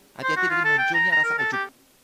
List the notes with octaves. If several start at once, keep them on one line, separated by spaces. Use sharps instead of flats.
C5
F#4
F4
A4
G5
A#5
A#5
A#4
A4
G4